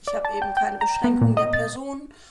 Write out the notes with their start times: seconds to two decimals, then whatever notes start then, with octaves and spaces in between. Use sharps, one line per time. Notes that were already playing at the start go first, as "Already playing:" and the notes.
0.07 D5
0.25 A5
0.42 G5
0.57 G5
0.81 A#5
1.04 B3
1.21 A#2
1.37 D#5
1.53 A6